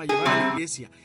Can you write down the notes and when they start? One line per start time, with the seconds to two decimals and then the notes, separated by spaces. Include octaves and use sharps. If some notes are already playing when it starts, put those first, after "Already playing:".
0.09 G#4
0.26 C3 G3 C4